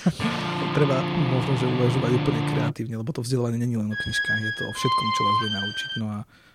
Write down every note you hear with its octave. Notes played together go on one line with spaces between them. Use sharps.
D3 F3
G#6
C6
G6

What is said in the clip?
Treba možno, že uvažovať úplne kreatívne, lebo to vzdelávanie není len o knižkách, je to o všetkom, čo vás vie naučiť. No a